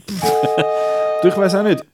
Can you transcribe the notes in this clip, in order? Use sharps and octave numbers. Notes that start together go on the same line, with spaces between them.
A4 D#5 F#5 G#5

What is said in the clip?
du, ich weiß auch nicht.